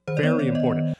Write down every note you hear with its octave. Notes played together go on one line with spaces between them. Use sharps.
D#3 C5
D5
B3 C#5
B3 D5
B3 D#5
D#3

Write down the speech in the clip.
Very important.